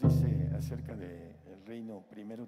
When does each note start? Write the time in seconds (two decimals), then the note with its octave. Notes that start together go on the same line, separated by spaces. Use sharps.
0.04 E2 C3 D#3